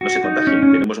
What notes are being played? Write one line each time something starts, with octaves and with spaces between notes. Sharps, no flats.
F#4
D#4
C#4
C#4